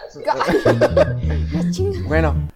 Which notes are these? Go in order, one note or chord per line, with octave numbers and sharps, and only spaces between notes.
A#2
E2
B2
D#2
F3
F#2
F#2
D#2
D3